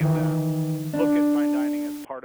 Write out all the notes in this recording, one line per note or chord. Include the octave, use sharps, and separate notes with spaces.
D#3 E3
D4